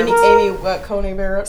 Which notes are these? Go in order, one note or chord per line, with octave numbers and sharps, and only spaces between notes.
A#4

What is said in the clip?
Amy, Amy what Coney Barrett.